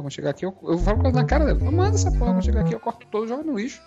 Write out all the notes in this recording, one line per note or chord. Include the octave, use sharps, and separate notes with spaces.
E1
F2
D3
B1
G#1
F2
G2
F#2
G1
F#3
C#2
E3